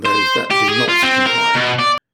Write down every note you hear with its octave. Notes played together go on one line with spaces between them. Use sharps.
C5
G4
G#4
F4
C4
A#4
B2
D5